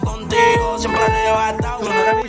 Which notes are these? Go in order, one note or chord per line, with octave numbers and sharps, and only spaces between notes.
A#4
A4
A4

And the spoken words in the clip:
contigo, siempre arrebatado. Tú no eres mi